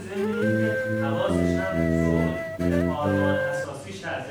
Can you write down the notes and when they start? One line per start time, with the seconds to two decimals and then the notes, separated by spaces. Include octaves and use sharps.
0.17 G4
0.24 A4
0.33 A#4
0.42 A2 C5
0.85 A2
1.28 F2 E5
1.72 E2
2.59 F2 E5
2.71 D5
2.81 E5
3.03 G2 C5